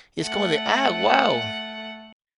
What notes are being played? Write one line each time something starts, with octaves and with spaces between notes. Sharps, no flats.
A3 F#5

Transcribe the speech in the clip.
Y es como de, ah, wow.